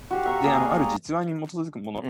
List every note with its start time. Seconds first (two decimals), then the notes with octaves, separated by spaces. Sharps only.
0.11 F#4 G4 F5
0.26 E5 A#5 C#6
0.44 A#3 G#4 A#4 F5
0.70 D5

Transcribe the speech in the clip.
で、あのある実話に基づく物うん。